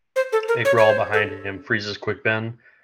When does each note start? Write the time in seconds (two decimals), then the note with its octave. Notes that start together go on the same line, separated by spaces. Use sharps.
0.16 C5
0.33 A4
0.48 A#4
0.65 C#5
0.77 C#5
0.89 C5
1.13 A4